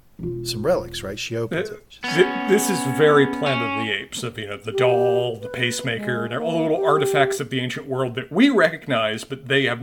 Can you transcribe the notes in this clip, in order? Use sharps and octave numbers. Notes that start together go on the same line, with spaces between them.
E1 F4
B3 C#4
C#4
G4
B4
G#3
A#3
G4